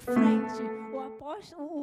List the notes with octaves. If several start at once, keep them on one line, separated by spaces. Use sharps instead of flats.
B3
A3
A4